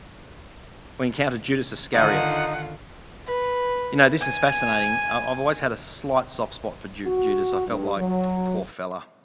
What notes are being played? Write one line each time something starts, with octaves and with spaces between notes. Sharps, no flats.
D3 D#3 D#4 F4 F#5
B4
G#5
F#4
G2
F#3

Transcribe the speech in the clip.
we encounter Judas Iscariot. You know, this is fascinating. I've always had a slight soft spot for Judas. I felt like, poor fella,